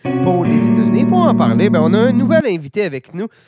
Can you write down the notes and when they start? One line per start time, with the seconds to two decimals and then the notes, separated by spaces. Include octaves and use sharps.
0.05 C3 C#4 F#4
0.45 A#2 D#3 F#3 G3 A3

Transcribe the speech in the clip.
pour les États-Unis. Pour en parler, ben, on a un nouvel invité avec nous.